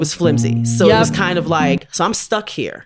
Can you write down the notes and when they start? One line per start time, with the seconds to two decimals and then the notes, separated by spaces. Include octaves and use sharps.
0.24 A#2 A#3
0.91 G2 D#3 A#3
1.60 F3 C4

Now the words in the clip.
was flimsy, so it was kind of like, so I'm stuck here.